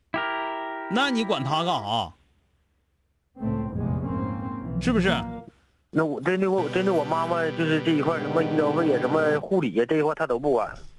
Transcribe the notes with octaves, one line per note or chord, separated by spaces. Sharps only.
E4 G4 A#4
C#2 A2 A3 C4
F1 A#1 E2 A2 C3 G#3
G#2 A#3 C4 C#4
B1 E3 F3
A#2 A#3
B2 G3
G#2 D3 D#3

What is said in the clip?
那你管他干啥？是不是？那我针对我针对我妈妈，就是这一块什么医疗费呀、什么护理呀这一块，他都不管。